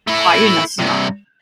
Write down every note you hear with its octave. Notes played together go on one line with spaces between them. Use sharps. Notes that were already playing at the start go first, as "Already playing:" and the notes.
A3 E4
G2 C3